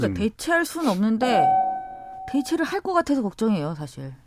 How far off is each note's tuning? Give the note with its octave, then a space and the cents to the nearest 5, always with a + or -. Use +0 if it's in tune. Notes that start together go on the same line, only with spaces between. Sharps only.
F#5 +45